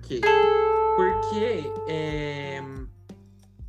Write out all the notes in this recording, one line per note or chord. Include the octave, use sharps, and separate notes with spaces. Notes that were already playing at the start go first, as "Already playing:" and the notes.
G#4 A4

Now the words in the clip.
quê? Porque é,